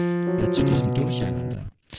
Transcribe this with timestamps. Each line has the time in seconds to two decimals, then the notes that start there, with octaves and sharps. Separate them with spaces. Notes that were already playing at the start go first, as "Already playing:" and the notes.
Already playing: F3
0.27 F#3
0.42 F3
0.57 C#3
0.72 B2